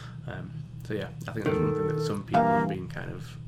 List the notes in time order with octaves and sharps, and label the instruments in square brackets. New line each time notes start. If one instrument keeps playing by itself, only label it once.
[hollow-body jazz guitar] D#3 [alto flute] A4
[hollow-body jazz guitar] G2 E3 F5 [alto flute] A#3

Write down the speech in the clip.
Um, so yeah, I think that's Mm. one thing that some people have been kind of